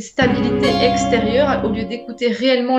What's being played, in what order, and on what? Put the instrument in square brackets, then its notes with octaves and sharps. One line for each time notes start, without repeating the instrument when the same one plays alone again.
[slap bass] C2 G2 A#2 [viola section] B3 C#4 G#4
[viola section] C#4 [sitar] F4 C#5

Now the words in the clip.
stabilité extérieure au lieu d'écouter réellement